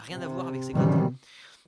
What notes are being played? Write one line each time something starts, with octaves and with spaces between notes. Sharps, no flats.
C3
A2 C3 D#3 E3 F#3 G3